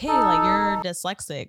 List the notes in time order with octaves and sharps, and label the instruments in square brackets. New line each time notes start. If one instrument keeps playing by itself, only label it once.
[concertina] D#4 A4